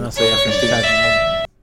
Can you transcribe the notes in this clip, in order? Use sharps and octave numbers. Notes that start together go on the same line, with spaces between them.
C#5
D5
E5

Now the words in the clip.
Yo no soy argentino. argentinos. ya no-